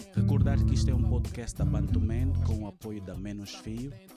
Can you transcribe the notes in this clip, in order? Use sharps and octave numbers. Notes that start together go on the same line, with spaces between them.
D2 A2 G3
F#1 C#2 A2 F3
B1 F#2 D3
G#1 F2 B3
F1